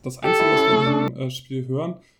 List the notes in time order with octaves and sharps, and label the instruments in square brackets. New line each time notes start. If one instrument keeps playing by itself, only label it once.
[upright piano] G4 [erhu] A4
[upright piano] E4
C#4
A3
D4